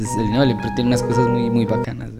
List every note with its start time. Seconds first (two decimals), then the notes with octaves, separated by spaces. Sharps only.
0.04 B2 A#5
0.32 G#5
0.45 G3
0.60 G#5
0.86 B2 B4
0.95 A#4
1.03 G#4
1.12 A#4
1.27 G3
1.68 B2 A#4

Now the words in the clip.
el, no, el tiene unas cosas muy, muy bacanas.